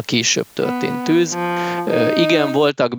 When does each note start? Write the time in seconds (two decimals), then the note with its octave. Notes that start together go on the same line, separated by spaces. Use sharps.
0.62 B3
1.32 F3
1.90 D#4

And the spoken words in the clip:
később történt tűz. Igen, voltak